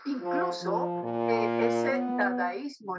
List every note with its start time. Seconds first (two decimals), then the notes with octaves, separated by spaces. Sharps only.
0.21 F3
0.61 F3
1.03 A#2
1.92 B3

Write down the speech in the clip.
incluso eh, ese dadaísmo